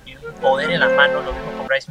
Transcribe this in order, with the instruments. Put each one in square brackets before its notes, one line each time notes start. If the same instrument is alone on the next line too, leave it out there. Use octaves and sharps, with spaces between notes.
[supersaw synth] F#3 A3 C4 [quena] A#4
[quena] B4
A#4
C5